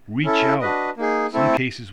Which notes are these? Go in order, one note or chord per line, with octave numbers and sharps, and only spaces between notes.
C#4 E4 A4
D4 F#4 B4 D#5
A#3 D#4 G#4
A3 C4 E4 A4